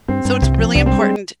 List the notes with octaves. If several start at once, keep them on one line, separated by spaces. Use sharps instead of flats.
G2 C4
G2
C2
F3
C2 D4
C4
G3
G#3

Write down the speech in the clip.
So it's really important.